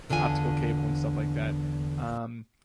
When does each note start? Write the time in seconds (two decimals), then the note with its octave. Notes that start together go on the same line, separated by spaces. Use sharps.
0.10 E2 D3 D4 F4 G#5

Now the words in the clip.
optical cable and stuff like that, um,